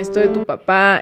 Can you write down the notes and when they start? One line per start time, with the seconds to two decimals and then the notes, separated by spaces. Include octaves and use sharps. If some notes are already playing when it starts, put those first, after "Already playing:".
Already playing: G3
0.17 G3
0.24 A3